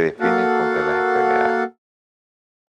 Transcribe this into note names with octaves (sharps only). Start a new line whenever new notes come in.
A#3 F#4 A4 F5 F#5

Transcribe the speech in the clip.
defienden contra las enfermedades.